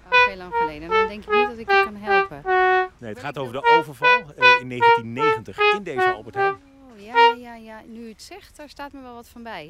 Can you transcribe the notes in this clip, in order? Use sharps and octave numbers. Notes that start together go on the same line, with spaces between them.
B4
A#4
A4
G#4
G4
G4
F#4
A#4
B4
B4
A#4
A4
G#4
F#4
G4
A#4